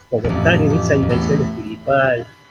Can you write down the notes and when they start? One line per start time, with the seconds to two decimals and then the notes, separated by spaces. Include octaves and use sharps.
0.25 E2
0.29 A1 F2
0.70 A1
1.03 F2
1.10 E2 A2